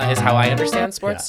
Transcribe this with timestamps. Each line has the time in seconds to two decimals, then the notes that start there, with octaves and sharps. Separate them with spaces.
0.01 B2 G4
0.16 G#2 B2
0.29 A#2
0.43 D#2 B2
0.57 D4 A#4
0.72 F2 A#3 E4